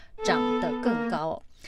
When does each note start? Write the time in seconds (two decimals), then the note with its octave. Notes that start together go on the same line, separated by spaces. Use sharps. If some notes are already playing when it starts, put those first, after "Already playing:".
0.20 B3 A4
0.84 A#3 A#4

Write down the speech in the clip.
涨得更高哦。